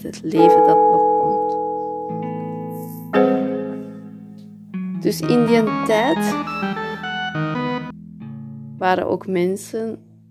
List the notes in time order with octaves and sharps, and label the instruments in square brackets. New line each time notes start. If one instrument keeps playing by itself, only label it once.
[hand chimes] D#4 A4 B4 G#5
[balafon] G3 C4 G#4 B4 C5 F#5
[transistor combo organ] D#3
A#3
C#4
A#5
G#3
D4
E6
G3
A4
F#5
D#3
B3